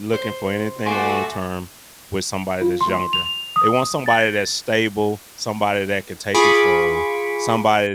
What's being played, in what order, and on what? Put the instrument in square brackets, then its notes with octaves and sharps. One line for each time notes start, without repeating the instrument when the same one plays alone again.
[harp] C5
[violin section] A3 F#4 [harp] G#5 C6 D6
[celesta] F4
C6
F7
D#6
A6
[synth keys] F4 G#4 B5 C#6 D6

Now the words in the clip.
looking for anything long term with somebody that's younger. They want somebody that's stable, somebody that can take control, somebody